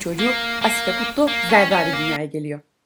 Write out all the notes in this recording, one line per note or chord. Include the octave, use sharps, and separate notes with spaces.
A#3
A#3
A#3
C#4
C#4
A#3